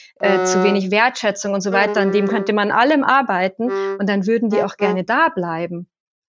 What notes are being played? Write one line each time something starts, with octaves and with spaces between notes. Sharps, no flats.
F#3
A#3
A3
G#3
G3
G3
G#3
G#3